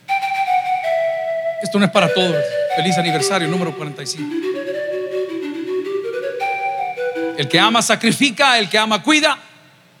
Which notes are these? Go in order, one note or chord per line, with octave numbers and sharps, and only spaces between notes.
G5
G5
G5
F#5
F#5
E5
D5
B4
C#5
D5
D5
F#5
F#5
F#5
G4
G4
F#4
D4
E4
F#4
C#5
C#5
D5
F#4
F#4
E4
D4
E4
F#4
G4
A#4
B4
C#5
G5
F#5
B4
E4
E4